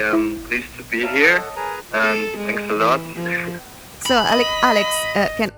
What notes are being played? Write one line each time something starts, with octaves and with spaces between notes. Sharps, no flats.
E4
D#4 C#5 D5 E5 F5 A5 A#5 F6
A4 D#5 F#5
G#4 A#4 B4 G#5 A#5
A4
G#3
E3
F3
B5
D#5